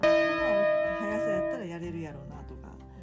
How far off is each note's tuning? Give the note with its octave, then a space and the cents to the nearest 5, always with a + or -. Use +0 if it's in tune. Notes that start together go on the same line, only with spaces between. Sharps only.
E4 +0 D#5 -30